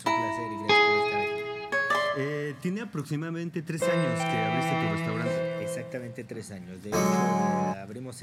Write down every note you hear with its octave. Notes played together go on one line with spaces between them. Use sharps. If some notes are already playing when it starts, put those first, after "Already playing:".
E4 A#5
G#4
C#5
D5 E5 C6
E3 C5
G5
C5
D3 F#3 G#3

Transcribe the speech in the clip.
Es un placer y gracias por estar aquí. Eh, tiene aproximadamente tres años que abriste tu restaurante. Exactamente tres años. De hecho, eh, abrimos